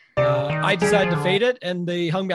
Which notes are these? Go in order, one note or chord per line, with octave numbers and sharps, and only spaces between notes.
C3 D5
D#3
G3 G#4
F3
F3
D3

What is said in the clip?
uh, I decided to fade it, and they hung me.